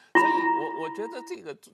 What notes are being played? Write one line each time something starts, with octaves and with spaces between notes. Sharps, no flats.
E4 A#5 B5